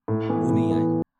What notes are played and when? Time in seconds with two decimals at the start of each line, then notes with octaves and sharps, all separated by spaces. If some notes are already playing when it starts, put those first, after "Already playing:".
0.08 A2
0.29 E3 B3
0.50 A2
0.70 E3 B3